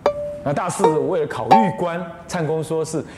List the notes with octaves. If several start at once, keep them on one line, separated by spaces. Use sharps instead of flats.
D5
A#4
C#5 G5 A5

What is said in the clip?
那大四为了考玉官，灿公说是